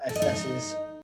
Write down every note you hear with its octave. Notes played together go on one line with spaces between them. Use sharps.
A4
D#5
D#4